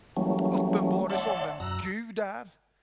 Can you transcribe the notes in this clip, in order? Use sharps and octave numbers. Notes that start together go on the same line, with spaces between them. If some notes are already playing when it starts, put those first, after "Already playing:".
E3 F#3 G3 A3 A#3 C#4
C#5 D5 E5 F#5 A5 C6
F#2 A#5 E6 F#6